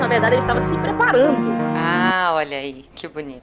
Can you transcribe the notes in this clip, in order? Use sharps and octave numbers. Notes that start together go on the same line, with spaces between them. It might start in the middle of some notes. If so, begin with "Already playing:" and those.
Already playing: G#2 D#3 F#3
G#2
D#3 F#3
D#3
A#3 F4
D#3
A#3